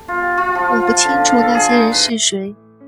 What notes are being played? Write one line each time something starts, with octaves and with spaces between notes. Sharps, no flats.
F4
F4
F3
F4
D3
F5
A4
G#4
D#4
B4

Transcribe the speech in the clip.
：“我不清楚那些人是谁，